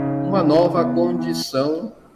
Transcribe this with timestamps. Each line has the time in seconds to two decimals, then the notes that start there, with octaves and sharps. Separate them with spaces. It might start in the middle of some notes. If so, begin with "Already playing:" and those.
Already playing: C#3 D#4
0.33 E3
0.76 B3
1.19 E3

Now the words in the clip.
uma nova condição,